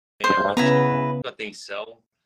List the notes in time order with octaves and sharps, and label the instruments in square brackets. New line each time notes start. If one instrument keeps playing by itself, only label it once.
[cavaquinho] C5 C6
[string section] C#3 [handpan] B3 [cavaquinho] E4 B4 A#5